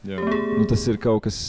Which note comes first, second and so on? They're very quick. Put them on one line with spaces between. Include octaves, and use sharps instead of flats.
G4 A3 B3 G#4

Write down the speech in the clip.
Jā. Nu, tas ir kaut kas.